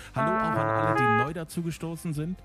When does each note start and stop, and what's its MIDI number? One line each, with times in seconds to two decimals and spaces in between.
0.18 0.53 57
0.54 0.92 45
0.95 1.22 68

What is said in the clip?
Hallo auch an alle, die neu dazugestoßen sind.